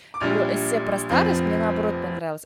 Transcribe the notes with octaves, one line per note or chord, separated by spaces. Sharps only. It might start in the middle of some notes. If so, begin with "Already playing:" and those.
D6
A#1 A#2 G3 D4 F6
F1 F2 F3 C4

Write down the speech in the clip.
ее эссе про старость мне наоборот понравилось.